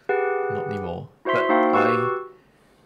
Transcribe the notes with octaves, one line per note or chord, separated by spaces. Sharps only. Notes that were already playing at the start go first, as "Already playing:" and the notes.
G4 G#4 B4 F#5
E4 F#4 C5 E5 C6 B6
A#3 D#4 F#4 C5 F5 G5
F#4 G4 B4 C#6 E6